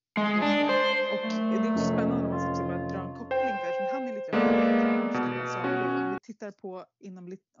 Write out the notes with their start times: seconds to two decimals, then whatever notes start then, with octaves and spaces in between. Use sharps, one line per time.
0.17 G#3
0.42 D4
0.69 C5
1.24 A#2 F#3 A3
1.75 F1 C#4 D#5
2.33 F4
3.31 C5 G5
4.33 G#3 A#3 B3 A4 D5
5.14 B2
5.64 C#4 F#4